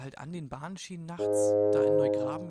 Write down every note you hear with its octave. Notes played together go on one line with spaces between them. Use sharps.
G#2